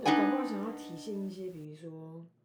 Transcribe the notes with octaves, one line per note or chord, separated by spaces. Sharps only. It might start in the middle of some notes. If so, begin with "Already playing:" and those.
D4 D#4 B4 F#5 G#5